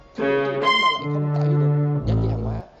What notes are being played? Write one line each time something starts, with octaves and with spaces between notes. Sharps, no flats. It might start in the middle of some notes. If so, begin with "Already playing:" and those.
C#3
C6
D3
A1